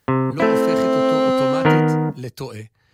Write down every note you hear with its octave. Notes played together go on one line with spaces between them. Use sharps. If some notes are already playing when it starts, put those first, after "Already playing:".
C3
A3 C4 E4
D#3 B3 A#4